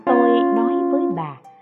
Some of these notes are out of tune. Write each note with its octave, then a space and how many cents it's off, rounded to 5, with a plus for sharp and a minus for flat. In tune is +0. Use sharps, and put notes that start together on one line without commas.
C#4 +0 F4 +0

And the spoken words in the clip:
tôi nói với bà,